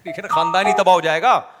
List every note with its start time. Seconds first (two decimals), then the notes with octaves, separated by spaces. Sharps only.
0.07 E5
0.31 A#5 D6 D#6
0.64 G4 G#4 E5 F#5 G#5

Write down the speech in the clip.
ٹھیک ہے نا خاندانی تباہ ہو جائے گا